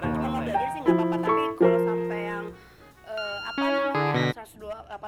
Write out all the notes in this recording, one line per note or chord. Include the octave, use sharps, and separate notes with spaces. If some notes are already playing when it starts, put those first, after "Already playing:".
D#2
G5 A#5
F3 E4
E4 A4 C#6
F3 A#4 C5
F6
C#4
D3 G#4
B2 A#6 B6